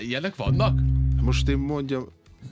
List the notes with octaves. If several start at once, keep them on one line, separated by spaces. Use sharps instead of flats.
C2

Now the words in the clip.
Ilyenek vannak? Most én mondjam,